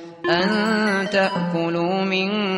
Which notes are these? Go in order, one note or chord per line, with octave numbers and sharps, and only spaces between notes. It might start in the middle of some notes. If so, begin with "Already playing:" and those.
F4
F#3
B5
G6
B6
D#5
B5
F3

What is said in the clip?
أن تأكلوا من